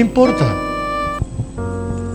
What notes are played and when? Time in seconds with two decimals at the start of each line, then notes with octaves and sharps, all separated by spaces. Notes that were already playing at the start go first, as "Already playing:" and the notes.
Already playing: C3 G3 D4
0.25 D#3 B3 D#4 D5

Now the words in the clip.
importa.